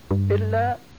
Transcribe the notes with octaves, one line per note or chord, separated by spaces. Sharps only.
G2